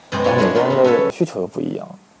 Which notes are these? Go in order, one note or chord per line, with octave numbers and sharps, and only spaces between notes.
F#2 B2 G#3 C4 G#4 C5
C#4 E4 F4 D5 F#5 G#5
G#3 A#3 D4 F#4 C#5 D#5
B3 F4 A#4 B4 A#5
C#3 A#3
C#4 A4 B4 C#5 E5